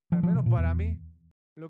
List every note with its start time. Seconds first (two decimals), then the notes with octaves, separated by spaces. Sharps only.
0.12 F3
0.23 F3
0.35 C3
0.46 A#2
0.57 E2